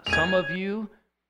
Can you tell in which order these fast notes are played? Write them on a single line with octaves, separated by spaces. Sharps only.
F7 D#7 G#6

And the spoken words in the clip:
Some of you